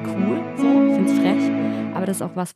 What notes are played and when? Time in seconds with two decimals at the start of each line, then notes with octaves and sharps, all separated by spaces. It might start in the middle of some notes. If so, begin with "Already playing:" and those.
Already playing: A2 E3
0.16 B3
0.58 A2 E3 C#4
0.99 C#4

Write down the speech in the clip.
es cool, so, ich finde es frech, aber das ist auch was,